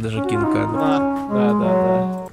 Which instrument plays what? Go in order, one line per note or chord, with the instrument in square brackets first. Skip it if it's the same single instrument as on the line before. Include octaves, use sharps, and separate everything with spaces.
[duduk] C#4
F#4
F4
D#4
C#4
G#3
F#3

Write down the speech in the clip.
даже кину кадр. А, да, да, да.